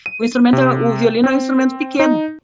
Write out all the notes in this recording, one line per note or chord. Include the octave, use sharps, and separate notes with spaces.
D#7
C3
C4
D#4